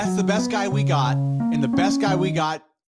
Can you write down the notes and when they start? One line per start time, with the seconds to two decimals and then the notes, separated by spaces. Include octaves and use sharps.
0.05 F#3
0.38 B3
0.72 C#3
1.06 C#3
1.40 A#3
1.73 C#4
2.07 D#3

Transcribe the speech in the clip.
That's the best guy we got, and the best guy we got